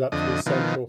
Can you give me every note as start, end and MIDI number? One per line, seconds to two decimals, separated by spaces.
0.12 0.40 41
0.12 0.40 50
0.12 0.40 75
0.46 0.75 47
0.46 0.75 51
0.46 0.75 53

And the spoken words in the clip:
absolutely central